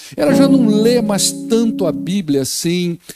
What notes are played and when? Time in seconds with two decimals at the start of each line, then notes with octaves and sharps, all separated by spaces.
0.28 E3 G3 C#4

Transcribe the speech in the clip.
ela já não lê mais tanto a Bíblia assim,